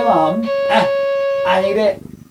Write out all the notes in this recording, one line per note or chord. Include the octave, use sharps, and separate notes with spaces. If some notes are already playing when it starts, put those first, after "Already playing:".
Already playing: C#5
C#5